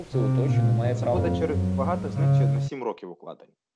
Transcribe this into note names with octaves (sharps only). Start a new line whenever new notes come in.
C3
A#2
G#2
F2
F#2
G#2
C#3